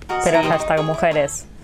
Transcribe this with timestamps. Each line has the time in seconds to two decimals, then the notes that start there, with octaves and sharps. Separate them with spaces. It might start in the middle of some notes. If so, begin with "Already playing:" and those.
0.09 F#4 A#4 D#5
0.26 E4 A5
0.34 A#5
0.43 G4 C5 D#5 C6
0.52 C#6
0.60 D#4
0.77 G#4 C#5
0.94 E4
1.11 A4 C#5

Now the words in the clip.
pero hashtag mujeres.